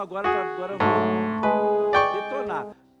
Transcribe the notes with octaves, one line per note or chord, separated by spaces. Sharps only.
F#4 G#4
G#2 F#3 A3
G#3 G#4 B4
D5 G5 C#6
G#4